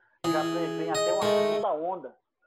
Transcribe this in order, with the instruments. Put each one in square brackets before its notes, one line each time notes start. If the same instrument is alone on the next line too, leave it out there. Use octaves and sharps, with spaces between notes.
[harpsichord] E3 [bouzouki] G#4
[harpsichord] D#5
[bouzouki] D#3 A3 [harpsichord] G#3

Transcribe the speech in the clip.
já prevêem até uma segunda onda